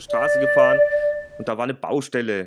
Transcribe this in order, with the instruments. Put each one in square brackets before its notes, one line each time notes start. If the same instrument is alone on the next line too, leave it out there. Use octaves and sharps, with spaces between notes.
[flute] D5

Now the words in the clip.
Straße gefahren und da war eine Baustelle.